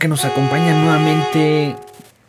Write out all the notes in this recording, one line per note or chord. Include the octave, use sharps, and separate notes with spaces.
F#4 G#4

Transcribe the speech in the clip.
que nos acompaña nuevamente